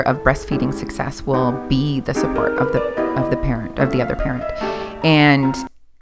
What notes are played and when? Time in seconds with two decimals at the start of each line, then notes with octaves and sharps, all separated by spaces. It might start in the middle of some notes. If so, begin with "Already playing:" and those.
Already playing: E4
0.10 A4
0.30 G#4
0.51 G#3 C#4 E4 G4
1.34 B3 D#4 G4
2.15 C4 D#4 G4 G#4
2.36 A#4
2.56 B4
2.77 D5
2.97 B3 E4 G4 D#5
3.79 A3 C#4 F4 E5
3.99 F5
4.20 D#5
4.41 E5
4.61 A3 D4 G4 A5
5.02 A#5
5.43 C4 F4 A#5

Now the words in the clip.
of breastfeeding success will be the support of the of the parent of the other parent, and